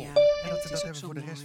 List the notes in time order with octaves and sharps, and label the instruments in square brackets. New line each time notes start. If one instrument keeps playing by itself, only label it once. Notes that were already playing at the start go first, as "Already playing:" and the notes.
[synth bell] D5